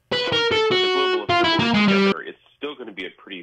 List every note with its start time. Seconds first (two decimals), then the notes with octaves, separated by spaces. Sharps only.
0.13 B4
0.33 A#4
0.52 A4
0.71 F#4
1.30 F4
1.44 E4
1.59 A#3
1.74 G#3
1.88 G3